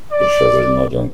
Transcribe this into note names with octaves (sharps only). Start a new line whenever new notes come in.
D5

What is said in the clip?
és ez egy nagyon